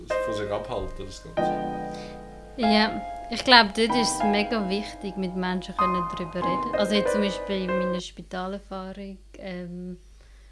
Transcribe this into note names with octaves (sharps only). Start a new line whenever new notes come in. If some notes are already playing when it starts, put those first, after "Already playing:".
C5 D#5
D3 F3 G#3 B3 D#5 G5
F5 G#5
C3 D#3 B3 G5 B5
F5 G#5
C6 D#6
C3 D#3 B3 G#5 C6
C5 D#5
C5
B4 D5
C5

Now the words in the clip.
von sich abhalten, das Ganze. Ja, ich glaube, dort ist es mega wichtig, mit Menschen darüber reden. Also jetzt zum Beispiel in meiner Spitalerfahrung, ähm,